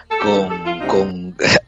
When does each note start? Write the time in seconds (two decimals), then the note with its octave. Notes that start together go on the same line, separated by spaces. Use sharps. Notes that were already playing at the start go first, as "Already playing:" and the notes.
0.11 A4
0.20 D#2 D3 G3 G4
0.35 A4
0.50 A4
0.65 F4
0.80 D2 C3 G3 D#4